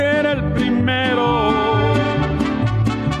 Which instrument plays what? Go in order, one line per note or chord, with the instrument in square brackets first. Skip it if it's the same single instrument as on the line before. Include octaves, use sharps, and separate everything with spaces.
[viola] D4 G4